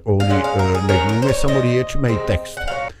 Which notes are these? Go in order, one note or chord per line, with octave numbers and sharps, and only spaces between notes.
F5
A#2 G#3 C#4 F#5
F5
A#4
G#4
D#3 F#3 C#4 A#4
A#4
C5
C#5
A#2 F3 D#5
C3 D#3 G#3 C4
F#5
A#2 F#3 C#4 F5